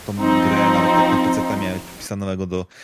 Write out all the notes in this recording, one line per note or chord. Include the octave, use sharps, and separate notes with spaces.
F3 C4 D#4